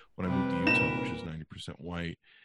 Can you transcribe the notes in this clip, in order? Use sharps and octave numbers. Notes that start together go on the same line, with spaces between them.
C3 G3 C4 B4
C2 F#2 A#2 D#4 A#4 E7